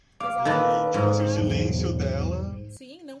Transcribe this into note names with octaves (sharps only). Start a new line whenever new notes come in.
F5 D6
D#3 A#3 A4 B4 A5
G#2
B1 E2